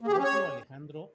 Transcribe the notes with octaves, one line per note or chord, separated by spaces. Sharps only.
A#3
G#4
G4
C#4
C#5